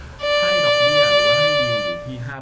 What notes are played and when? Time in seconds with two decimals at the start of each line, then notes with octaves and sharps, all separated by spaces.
0.22 D5